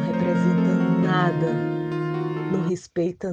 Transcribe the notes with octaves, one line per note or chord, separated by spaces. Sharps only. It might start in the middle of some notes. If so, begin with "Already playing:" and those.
Already playing: F3 A3 C4 A#4 C#5 D#5
F3 C5
A#4
A3 C4 A4
F#4
D#3 D#4
F4
D#4
A#3 D#4 F4
D#3 F4
F#4
A#3 D#4 A4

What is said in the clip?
representa nada, não respeita